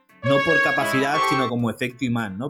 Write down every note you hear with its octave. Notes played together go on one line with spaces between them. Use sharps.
C#5
G#3 E4
G4 A4 C5 A5 C#6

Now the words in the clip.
no por capacidad, sino como efecto imán, ¿no?